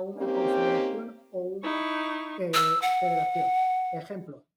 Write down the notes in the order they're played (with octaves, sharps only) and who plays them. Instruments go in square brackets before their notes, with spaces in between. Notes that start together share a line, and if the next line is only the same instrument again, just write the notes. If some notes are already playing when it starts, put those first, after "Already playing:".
[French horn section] A#3 C4 C#4 D#4 G4
[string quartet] D#4 E4 C#6
[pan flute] E6
F#5